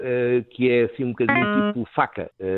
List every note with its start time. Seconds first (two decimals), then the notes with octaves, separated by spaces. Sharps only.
1.29 C#4
1.35 F4
1.42 G#3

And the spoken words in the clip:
que é assim um bocadinho tipo faca,